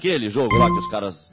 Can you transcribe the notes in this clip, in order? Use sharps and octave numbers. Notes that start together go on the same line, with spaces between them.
A#1 A#2 F3 C6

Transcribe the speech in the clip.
Aquele jogo lá que os caras.